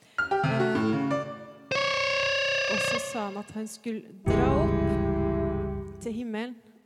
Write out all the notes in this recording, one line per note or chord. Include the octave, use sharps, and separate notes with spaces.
F6
G4
C3
F#4
A2
C#3
D5
C5 C#5
F#1 C#2 G2 C3 E3 G#3 E4 G4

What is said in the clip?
Eh, og så sa han at han skulle dra opp til himmelen,